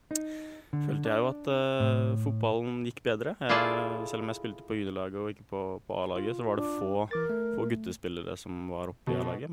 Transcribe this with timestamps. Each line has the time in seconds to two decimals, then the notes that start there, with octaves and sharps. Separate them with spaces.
0.11 D#4
0.73 D3
1.05 D4
1.80 A2
3.49 E4 F4 G#4 A4 D5 A5
6.16 F4
6.55 D4
7.11 E3 A#4 D6 A6
7.30 A3
9.07 B2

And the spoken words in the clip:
følte jeg jo at uh, fotballen gikk bedre. Uh, selv om jeg spilte på juniorlaget og ikke på, på A-laget, så var det få, få guttespillere som var oppe i A-laget.